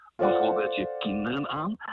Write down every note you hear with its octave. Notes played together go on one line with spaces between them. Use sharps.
F4 A4 C5 D5 F#5